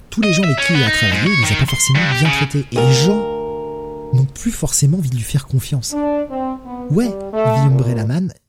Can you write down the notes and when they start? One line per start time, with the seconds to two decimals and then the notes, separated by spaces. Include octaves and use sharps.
0.24 D#5
0.44 E5
0.58 C#4
0.75 B3
0.87 D#4
1.12 G#2
1.27 C#5
1.43 D#3
1.69 C6
1.95 G2
2.11 G4
2.25 C#3
2.76 D2 A#4
5.91 D4
6.29 C4
6.66 B3
7.01 G3
7.33 A3
7.71 A#2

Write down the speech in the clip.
tous les gens avec qui il a travaillé, il les a pas forcément bien traités. Et les gens n'ont plus forcément envie de lui faire confiance. Ouais, The Umbrella Man,